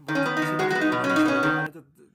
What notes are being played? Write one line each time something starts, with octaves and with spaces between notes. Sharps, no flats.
D#3
C#4
B3
D#4
D#3
G#3 F#4
B3 F#4
D#4
B2
C#4
B2
D#4
B3 C#4
D#3